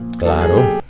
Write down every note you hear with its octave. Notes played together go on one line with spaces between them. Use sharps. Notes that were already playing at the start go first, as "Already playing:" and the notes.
Already playing: A#2 F3
B2 F#3 A4
G#4
G4